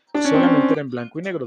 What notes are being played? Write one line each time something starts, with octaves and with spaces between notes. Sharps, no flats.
D4
C#4
C4
C#4